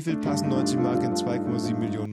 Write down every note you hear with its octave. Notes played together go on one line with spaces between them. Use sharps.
A3 D4
G2
A3 D#4
D4 F4
G2
F3 F4 A4
G2 D4 F4
F3 D4
G2 D#4
A3 D4
F3 D#4
D#4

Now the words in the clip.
viel passen 90 Mark in 2,7 Millionen